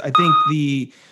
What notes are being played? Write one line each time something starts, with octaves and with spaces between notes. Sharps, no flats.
D#6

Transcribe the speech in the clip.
I think the